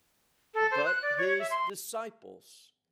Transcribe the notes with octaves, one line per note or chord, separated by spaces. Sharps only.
A4
C5
F#6
D5
C#5
E5
C6